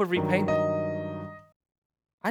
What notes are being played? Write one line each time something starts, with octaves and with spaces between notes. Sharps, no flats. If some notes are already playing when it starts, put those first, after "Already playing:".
G2 D#3 F#3
D#5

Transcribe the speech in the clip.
of repayment. I